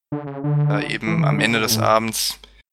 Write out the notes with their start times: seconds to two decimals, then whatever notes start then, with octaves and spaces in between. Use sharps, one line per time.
0.12 D3
0.27 C#3
0.44 D3
1.07 E3
1.17 E3
1.23 D3
1.38 D3
1.49 C#3
1.59 B2
1.71 A2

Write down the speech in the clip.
Da eben am Ende des Abends